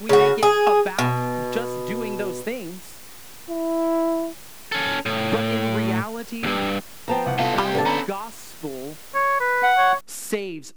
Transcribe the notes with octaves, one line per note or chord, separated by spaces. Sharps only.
C#3 F#4
G#4
B2
E4
C#4 A4
A2
C2 G2
F3 B3 C4 G5 A5 A#5
C2 F#5
B3 F4 A4 F5
C2 G3 G4
D3 B3 A5
C#4 A4 A#5 B5
C#5
B4
F#5
C#5